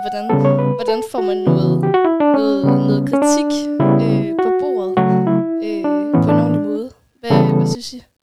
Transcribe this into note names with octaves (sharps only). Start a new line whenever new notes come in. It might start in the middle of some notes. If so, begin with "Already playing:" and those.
Already playing: F#5
C#3 G3 B3 A4
C#5
B4
A4
F#4
C#3 E3 B3
G4
F#4
E4
D4
C#4
C#3 G3 B3
C#4
D4
C#3 G3 B3 E4
F#4
C#3 F#3 A3 F#4
E4
D4
A2 E3 B3 C#4
D4
C#3 E3 G3 B3 A4